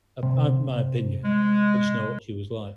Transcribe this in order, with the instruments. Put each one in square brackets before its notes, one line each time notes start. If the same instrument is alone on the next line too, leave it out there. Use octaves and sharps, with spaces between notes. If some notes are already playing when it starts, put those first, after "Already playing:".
[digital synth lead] C3
[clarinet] G#3